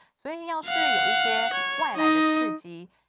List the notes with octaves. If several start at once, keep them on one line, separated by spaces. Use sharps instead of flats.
F5 F#5
C#5
D#4 D#5